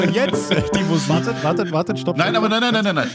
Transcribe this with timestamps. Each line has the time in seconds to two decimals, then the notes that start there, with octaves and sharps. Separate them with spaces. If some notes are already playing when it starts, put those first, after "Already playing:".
Already playing: G3
0.33 D3
0.72 G3
1.12 C3
1.51 F3
1.89 C3
2.29 F3